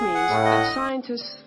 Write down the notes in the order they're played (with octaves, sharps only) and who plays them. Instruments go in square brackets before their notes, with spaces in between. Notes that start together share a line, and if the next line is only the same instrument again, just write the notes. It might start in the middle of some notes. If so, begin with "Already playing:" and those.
Already playing: [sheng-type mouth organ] G#4
F#5
[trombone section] A2
[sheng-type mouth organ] D#5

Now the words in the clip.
means that scientists